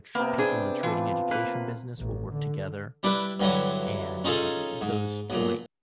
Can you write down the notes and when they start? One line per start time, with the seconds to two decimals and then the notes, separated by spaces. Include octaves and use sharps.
0.15 C3 A#3 B3
0.38 D4 G#4 C5
0.83 E3 F4 A5
1.31 A#3 B4
1.99 A1
2.33 D3
3.03 G3 D4 E4 B4
3.40 G2 D3 E3 F#3
4.24 C#4 D#4 F4 G#4 A4 D#5
4.81 G#2
5.30 B1 A#2